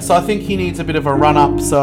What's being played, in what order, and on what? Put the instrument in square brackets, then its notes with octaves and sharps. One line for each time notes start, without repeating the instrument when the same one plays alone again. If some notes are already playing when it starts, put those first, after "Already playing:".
Already playing: [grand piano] G#1 F#2 C#3 F3 G#3
G1 F2 C#3
[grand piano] G1 G2 D#3 [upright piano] D#4 F4